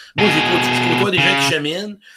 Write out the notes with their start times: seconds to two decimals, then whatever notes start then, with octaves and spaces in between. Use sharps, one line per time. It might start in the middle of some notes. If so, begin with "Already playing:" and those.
0.18 B2 G#4
1.18 C#3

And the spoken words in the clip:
Moi, je côtoie des gens qui cheminent,